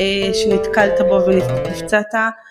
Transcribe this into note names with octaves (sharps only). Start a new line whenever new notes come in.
A3
G3
F3
A2
B2
C3
D3
E3